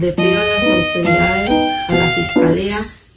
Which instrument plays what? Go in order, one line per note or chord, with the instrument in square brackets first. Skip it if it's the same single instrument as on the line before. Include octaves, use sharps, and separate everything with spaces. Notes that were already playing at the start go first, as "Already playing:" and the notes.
[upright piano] F3 [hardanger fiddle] D#5
[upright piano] B3 D#4
[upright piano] F3 [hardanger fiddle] F5
[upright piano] B3 D#4 [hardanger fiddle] G5
[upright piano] B2 [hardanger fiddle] F5
[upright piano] B3 D4 F4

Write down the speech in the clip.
pido a las autoridades, a la fiscalía,